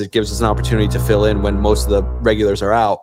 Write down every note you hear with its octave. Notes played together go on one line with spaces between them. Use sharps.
B1 B2